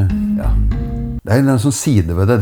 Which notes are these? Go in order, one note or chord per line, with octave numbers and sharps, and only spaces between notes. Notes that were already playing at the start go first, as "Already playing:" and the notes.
G#3
G#1
C2 A#3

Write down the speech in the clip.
Ja. Det er en sånn side ved det.